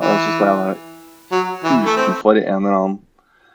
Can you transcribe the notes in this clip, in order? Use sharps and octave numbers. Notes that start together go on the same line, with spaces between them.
E3
F#3
E3
A3
C4